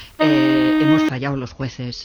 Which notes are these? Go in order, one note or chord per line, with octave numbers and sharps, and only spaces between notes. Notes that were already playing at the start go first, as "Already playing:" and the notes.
D#4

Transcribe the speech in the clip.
eh, hemos fallado los jueces.